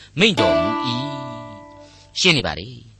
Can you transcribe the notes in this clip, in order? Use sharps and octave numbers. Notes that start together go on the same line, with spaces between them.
D4 E4